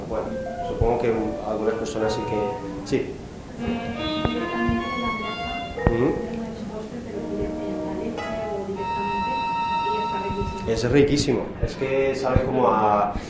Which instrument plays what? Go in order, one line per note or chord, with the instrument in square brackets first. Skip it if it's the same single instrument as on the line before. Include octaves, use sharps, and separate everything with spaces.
[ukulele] C5
F5
B4
D5
F#4
D5
[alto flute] E4 [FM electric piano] D6
[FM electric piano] A#2 F#5 D#6 [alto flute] G#4 [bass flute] B4 [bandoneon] A#5
[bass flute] D4
[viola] A#3
D#4
F4
C#6
F5
[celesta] A#4 B4 G#5 A#6
[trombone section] A#3 [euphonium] D#4
[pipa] G#4 E5
[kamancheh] A#5 E6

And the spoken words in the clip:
Bueno, supongo que algunas personas sí que... Sí. Sí, directamente la melaza, -huh. yo no he hecho postre, pero en la leche o directamente y está riquísimo. Es riquísimo, es que sabe como a...